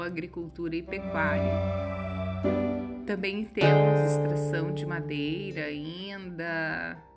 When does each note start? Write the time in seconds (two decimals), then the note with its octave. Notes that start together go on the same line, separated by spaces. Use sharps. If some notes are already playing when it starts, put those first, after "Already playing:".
0.88 F#2 G3 E5 D6
2.44 G3 B3 D4
3.61 D3 G#3 C5 G5